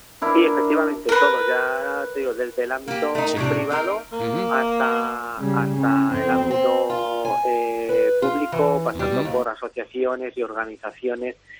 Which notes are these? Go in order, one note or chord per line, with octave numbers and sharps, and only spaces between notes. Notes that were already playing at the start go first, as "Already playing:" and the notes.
D4 E4 A#4
A#4 B4
A#3 G4
A3 D#4
A2 C3 D4
C4 D#4 A#4
A#3
C#3 G3
C#4
F2 C4
C4
F4
G#5
B4
F4
E3
G3
D#2